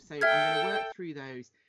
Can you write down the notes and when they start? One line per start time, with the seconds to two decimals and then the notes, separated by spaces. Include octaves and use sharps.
0.21 A4 E5 G5 F6 G#6